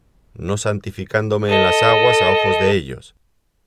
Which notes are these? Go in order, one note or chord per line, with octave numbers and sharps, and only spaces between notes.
A4 D#5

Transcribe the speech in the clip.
no santificándome en las aguas a ojos de ellos.